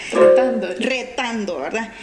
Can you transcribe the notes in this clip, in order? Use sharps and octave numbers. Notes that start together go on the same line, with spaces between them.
E4 F#4 C5 D5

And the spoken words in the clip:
Retando. Retando, ¿verdad?